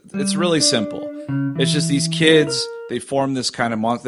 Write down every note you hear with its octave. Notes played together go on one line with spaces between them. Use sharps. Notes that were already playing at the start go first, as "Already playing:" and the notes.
G3
D4
C#3
E3
E4
A#4